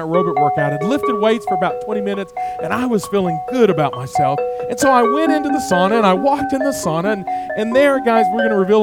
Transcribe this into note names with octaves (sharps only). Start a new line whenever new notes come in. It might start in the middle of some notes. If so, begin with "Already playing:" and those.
G#4
F#5
D#5
G#4
G#4
C#6
F#5
B4
B4
C#6
F#5
B4
B4
C#6
F#5
B4
B4
C#6
F#5
B4
B4
C#5
G#4
C#4
C#4
C#5
G#4
C#4
C#4
D#5
F#4
C#4
F#5
D#5
F#4
C#4
F#5
C#5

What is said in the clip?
aerobic workout, had lifted weights for about 20 minutes, and I was feeling good about myself. And so I went into the sauna and I walked in the sauna. And, and there, guys, we're going to reveal